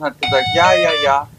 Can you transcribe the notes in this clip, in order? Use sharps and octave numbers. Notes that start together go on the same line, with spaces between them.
F#5
D#5
D5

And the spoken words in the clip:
hat gesagt, ja, ja, ja,